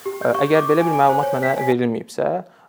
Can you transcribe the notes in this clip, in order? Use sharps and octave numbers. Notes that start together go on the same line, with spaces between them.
G4
G6
C#6
D6
G#5
G#5
C5
C#5
B6
G#5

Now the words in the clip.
Əgər belə bir məlumat mənə verilməyibsə,